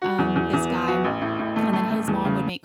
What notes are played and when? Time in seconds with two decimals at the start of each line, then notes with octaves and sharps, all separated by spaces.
0.02 F#4
0.18 E2
0.36 E2
0.53 E2
0.70 B3
0.87 F#4
1.04 A1
1.21 A2
1.39 A2
1.56 A3
1.73 A3
1.91 A3
2.08 E2
2.25 C#3